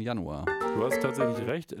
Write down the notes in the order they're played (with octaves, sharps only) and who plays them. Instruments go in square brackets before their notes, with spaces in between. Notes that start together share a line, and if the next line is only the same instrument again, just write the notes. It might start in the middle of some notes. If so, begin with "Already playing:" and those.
[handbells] G4 F#6 [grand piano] A5 A6
[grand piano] A#3 G4 A#4 [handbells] E6
[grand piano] A#3 A4 B6 [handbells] C#5
[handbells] F6
[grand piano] A#3 [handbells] A#4 D#5 D6
[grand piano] B2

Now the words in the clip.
Januar. Du hast tatsächlich recht.